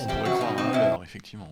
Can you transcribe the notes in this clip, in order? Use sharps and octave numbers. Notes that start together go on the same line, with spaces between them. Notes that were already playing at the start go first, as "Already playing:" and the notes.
Already playing: C4
E3 G3 G4
F#2 F#3 F#4
B2 D#4
C4 D#4
B2 E4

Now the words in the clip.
On pourrait croire à un leurre, effectivement.